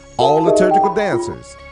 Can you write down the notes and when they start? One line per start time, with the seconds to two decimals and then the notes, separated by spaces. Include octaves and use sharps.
0.20 F#4 A#4 F5 A5
0.46 D#4 G4 G#4 A#4 D#5 E5
0.71 G5
0.84 B5
1.13 F4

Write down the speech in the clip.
all liturgical dancers.